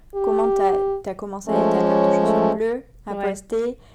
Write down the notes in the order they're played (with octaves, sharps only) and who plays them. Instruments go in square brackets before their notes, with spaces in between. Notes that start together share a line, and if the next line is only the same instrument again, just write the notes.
[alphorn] G4
[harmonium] F3 G#3 C#4 [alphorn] A3
[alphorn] C#5
A3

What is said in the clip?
comment tu as, commencé à ta paire de chaussures bleues, à poster,